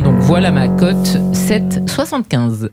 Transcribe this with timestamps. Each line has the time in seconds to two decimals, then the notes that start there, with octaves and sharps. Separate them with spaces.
0.01 C#3 F#3